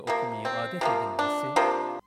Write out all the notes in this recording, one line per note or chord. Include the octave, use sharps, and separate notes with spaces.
C3 F3 A#3
C4
C3 F3 A#3
D4
C3 F3 A#3